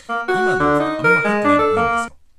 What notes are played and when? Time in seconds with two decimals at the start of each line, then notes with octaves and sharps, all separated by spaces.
0.09 A#3
0.28 F#4
0.59 D3
0.79 D#4
1.04 A#4
1.24 G#3
1.44 D4
1.59 A4
1.76 A#3